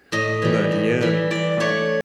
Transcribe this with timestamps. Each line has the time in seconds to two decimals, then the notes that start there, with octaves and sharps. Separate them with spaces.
0.12 A2 D#5
0.42 E3 G3
0.72 A2
1.01 E3 G3
1.31 E3 D5
1.60 A3 D4 C#5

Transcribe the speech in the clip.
Ну да, я а,